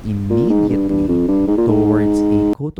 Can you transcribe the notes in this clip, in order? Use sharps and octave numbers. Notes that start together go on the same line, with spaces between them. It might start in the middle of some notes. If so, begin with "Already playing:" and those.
A#2
G#2
G2
G2
F2
G2
G#2
A#2
G#2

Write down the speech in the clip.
immediately towards a quote